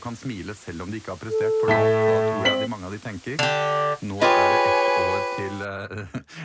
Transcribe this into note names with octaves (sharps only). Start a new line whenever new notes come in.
A4
A2 A3 B6
C4 B6 F#7
D3 G4
F4 G4 G#4 B4 C#5 D#5 G#5 B5